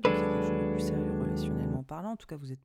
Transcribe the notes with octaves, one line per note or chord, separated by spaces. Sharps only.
D#2 F#3 G#3 D4 A4 B4